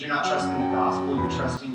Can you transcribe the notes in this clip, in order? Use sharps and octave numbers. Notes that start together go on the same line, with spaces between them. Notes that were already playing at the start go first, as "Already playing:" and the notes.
F#3 F#5
F#2
F#3
G5
F#3 A5
F#2
F#3
E2 B5
B2